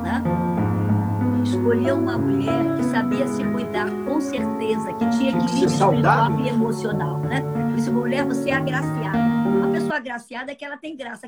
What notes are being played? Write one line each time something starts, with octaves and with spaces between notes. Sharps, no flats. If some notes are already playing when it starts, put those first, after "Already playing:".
Already playing: F2 A#3
F3
G#2
G#2
B3
F#3
E4
C#3
E4
B3
G#3
G#3
F#4
C#4
A3
A3
A#3
F3
D3
D3
A3
F#3
D3
D3
A#3
F#3
C#4
D#3
D#4
A#3
G3